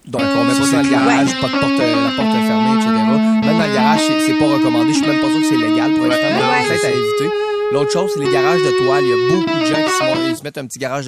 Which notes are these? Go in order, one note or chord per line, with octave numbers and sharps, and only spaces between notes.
C#4
C4
C#4
D#4
C#4
C4
A3
A3
G#3
A3
D#4
C#4
D#4
D#4
A4
G#4
F#4
E4
E4
D#4
D#4
F#4
D#4
E4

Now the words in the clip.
Donc, Ouais, on met ça, pas ça dans le clair. garage, Ouais. pas de porte, euh, la porte fermée, etc. Même dans le garage, c'est- pas recommandé. Je suis même pas sûr que c'est légal pour être Ouais. franc. Donc, Non, peut-être c'est à éviter. L'autre chose, c'est les garages de toile. Il y a beaucoup de gens qui se, mon- ils se mettent un petit garage